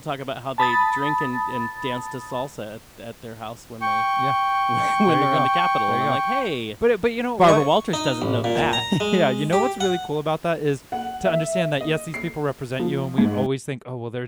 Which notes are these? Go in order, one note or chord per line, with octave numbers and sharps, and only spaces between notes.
A5 B5 D#6 A6
G5 C#6
C#6
D#4
A1
A#2
A#5
G#3
G4
F#5
F#5
E5
D#5
C7
F3
G#2